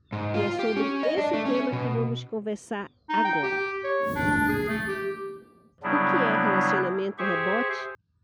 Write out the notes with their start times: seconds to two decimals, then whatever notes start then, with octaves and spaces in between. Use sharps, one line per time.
0.12 G#2
0.34 F4
0.59 G4
0.76 C#4
1.03 D#5
1.18 D4
1.33 A3
1.46 C#4
1.72 B2
3.09 D#4
3.25 G5
3.43 G4
3.84 C#5
4.15 D4
4.31 D4
4.48 G#4
4.68 A3
4.88 G4
5.83 C#3 F#3 G3 B3 D4 E4
7.18 G4 G#4 C5 E5 C#6